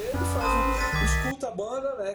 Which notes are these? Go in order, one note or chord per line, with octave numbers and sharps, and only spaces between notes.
F2 B3 C#4 D4
G#1 C4 B4 C5 A5 D#6
C4 D4 A4 A6 B6 D#7
B1 D#3 D#5 E5 D6 G#6 B6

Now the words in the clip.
Ele faz um. escuta a banda, né?